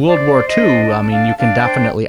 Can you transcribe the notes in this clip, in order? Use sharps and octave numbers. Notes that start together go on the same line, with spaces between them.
C5 D5
C5
D#5
D4
A4
D4 F5
D4 F5
C5 G5